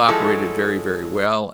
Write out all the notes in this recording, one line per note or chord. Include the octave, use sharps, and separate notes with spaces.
F3 F#3 G#3 E4 A4